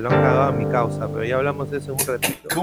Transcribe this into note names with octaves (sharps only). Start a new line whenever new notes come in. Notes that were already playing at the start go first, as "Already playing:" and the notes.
G1 D3 G3 A#3 C4 A5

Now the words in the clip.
lo han cagado a mi causa, pero ya hablamos de eso en un ratito.